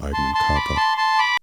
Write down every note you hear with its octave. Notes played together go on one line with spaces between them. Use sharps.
A5 C6
A5 C6
B5 D6
A5 C6
A5 C6
B5 D6